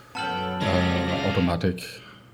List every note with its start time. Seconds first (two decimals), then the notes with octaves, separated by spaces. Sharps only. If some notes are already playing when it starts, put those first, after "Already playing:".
0.15 F#2 F#3 B3 A4 G5 A5 F6 F#7
0.61 C#2 C4 C#4 D5 A#6
1.08 C3 F5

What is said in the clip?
äh, Automatik,